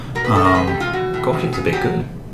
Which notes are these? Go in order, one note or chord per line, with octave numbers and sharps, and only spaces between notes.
F#3 A#4
B4
D#3 A4
A#4
G#3 B4
G4
C3
F4
E3 F#4
A2
C#3
C#3
F#3 G4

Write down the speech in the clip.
Um, gosh, it's a bit good.